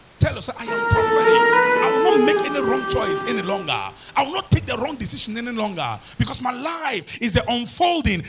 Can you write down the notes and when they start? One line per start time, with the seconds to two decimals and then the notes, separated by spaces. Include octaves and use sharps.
0.68 A#4
0.96 A4
1.24 A#4
1.52 B4
1.80 A4
2.08 G#4
2.36 G4
2.65 G4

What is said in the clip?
Tell us, I am prophetic. I will not make any wrong choice any longer. I will not take the wrong decision any longer because my life is the unfolding,